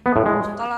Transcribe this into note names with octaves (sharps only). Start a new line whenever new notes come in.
B3
A2
G#3